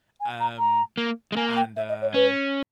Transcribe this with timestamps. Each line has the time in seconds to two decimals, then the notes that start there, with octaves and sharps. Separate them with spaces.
0.20 G#5
0.39 A#5
0.58 A#5
0.97 A#3
1.32 G#3
1.36 A#3 G#5
1.56 G5
1.76 E5
1.88 D#5
2.01 C#5
2.14 C#4 B4